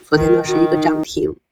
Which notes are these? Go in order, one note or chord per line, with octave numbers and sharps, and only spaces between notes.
D#3 A#4
D#3 F#4
D#4
D#4